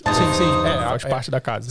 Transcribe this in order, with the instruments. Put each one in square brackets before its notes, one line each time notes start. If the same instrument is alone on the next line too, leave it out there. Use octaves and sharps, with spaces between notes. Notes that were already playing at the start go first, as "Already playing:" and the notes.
[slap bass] E2 G2 [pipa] C3 A5 [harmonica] D#4 C5 [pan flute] D#6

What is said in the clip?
Sim, sim. É, Faz é, parte da casa.